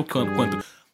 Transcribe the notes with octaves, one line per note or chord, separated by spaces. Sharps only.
G2 G3 G#4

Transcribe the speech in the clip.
o quanto.